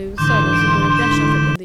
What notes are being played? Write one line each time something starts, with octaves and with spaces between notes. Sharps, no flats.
G#2 D3 E3 C6 D6 G6 E7
D7 E7
B6 E7 G7